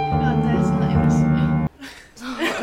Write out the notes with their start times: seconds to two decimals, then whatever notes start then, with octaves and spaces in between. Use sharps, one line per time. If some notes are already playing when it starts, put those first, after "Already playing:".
Already playing: D3 G5
0.12 D#2
0.32 A3
0.53 F#3
0.74 D3
0.95 D#2